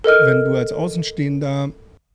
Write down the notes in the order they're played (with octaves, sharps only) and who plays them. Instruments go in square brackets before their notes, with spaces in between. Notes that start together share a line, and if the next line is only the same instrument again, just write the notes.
[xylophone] A4 A#4 D#5 F6